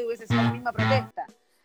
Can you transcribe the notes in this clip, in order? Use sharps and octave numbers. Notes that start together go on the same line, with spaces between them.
A#2
A2